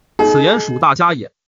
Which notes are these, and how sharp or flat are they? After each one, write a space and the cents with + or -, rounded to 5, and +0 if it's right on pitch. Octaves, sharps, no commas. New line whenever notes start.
D#4 +0 G#4 +45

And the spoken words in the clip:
此言属大家也。